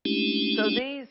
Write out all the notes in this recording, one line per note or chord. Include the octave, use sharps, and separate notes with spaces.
G#3 A3 C#4 D4 E4 G4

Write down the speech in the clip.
so these